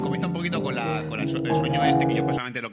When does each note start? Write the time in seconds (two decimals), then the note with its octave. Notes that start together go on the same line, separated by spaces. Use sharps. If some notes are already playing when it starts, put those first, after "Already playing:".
Already playing: F1 F2 D3 G3 A5
0.20 F1
0.52 F2 D3 G3
0.84 D#2
1.16 C#3 E3
1.50 D#2 G#5
1.71 F5
1.82 C#3 E3 F#5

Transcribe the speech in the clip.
comienza un poquito con, la, con el, sue- el sueño este, que yo personalmente lo